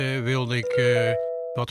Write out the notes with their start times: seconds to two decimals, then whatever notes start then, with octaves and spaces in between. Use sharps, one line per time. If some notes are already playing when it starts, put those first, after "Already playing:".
Already playing: D5
0.63 B4
0.73 B4
0.84 B4
0.96 E5
1.07 E5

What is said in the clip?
uh, wilde ik wat